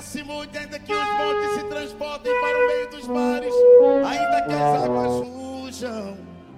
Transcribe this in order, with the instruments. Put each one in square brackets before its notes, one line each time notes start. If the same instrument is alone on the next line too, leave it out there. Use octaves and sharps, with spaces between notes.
[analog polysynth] G#4
[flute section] B4
[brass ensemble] B3
B4
C#4
F5
D3
B2